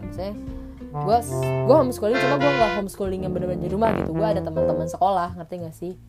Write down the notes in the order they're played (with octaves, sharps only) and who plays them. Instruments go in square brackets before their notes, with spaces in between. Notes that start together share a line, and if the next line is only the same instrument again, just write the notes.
[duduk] D3
C3
[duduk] C#3 [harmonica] A3 F4 C5
[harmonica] F4 B4
[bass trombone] D2 [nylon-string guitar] D#3
[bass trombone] F#1
E3
[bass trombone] E2 [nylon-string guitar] C5